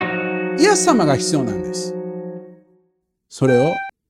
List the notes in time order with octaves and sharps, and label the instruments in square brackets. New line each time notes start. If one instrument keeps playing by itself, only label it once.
[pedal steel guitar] F3 F#3 D#4 F#4
[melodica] G5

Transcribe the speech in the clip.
イエス様が必要なんです。それを